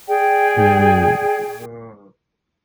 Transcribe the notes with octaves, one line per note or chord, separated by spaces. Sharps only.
G#4 D5 G5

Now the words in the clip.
うん。うん。